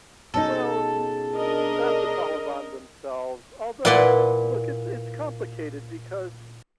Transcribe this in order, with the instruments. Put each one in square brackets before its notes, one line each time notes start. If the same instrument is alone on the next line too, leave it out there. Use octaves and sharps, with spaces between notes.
[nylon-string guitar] B2 C#4 D#4 [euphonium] G#4 [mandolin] A4
[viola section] D4 A#4 D#5
[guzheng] A#2 E4 B4 D5 F#5 C6